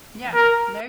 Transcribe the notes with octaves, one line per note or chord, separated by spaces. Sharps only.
A#4